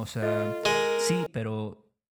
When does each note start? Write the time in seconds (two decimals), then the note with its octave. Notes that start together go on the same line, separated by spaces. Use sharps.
0.22 F4 A4 D#5 A6
0.65 G#3 A#4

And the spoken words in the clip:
O sea, sí, pero